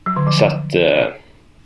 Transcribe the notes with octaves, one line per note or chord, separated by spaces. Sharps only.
F#3
D3
F3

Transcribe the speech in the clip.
så att, eh,